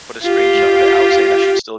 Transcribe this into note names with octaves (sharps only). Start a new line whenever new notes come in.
F4 G4